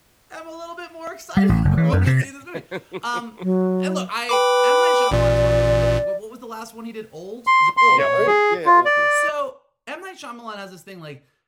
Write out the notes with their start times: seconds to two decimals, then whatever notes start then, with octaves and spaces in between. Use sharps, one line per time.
1.37 G3
1.49 A1
1.65 F#1
1.77 E3
1.93 F#2
2.07 C3
3.42 F#3
4.29 B4 G5 B5 D6
5.11 A1 A#2 D5
7.47 C6
7.77 C6
7.99 C#5
8.27 G#4
8.66 F4
8.85 D5